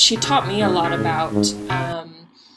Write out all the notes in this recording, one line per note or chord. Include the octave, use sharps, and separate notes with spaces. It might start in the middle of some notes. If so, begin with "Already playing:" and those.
C3
C#3
C3
G#2 C#3
D#3
C#3
A2
G#2
C3